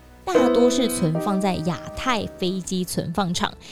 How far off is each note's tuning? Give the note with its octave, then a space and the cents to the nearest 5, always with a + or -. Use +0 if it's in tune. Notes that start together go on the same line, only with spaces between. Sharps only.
B3 +5 E4 +0 C5 +0
D#4 +0 G4 -15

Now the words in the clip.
大多是存放在亚太飞机存放场